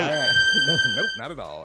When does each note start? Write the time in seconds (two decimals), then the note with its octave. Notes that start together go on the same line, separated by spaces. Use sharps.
0.12 G6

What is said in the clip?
not? All right. No, nope, not at all.